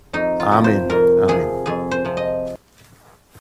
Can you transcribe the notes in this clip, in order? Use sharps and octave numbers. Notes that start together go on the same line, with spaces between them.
F2 D#4
F4
C3 F3
C5
F2 A#4
C3 F3 G#4
F2 G#4
C5
C3 F3
D#5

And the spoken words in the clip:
Amen. Amen.